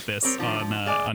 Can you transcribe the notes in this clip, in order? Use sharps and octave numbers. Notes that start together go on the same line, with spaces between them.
G3 C4 A#4 C#5
D#3 F3 D4
F3
G#3 D5 G#5